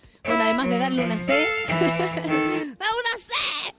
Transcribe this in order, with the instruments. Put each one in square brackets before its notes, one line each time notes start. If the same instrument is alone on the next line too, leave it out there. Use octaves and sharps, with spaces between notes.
[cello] E4
F#3
F3
A4 F5
E3
D#3 A4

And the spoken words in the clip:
Bueno, además de darle una C. ¡Da una C!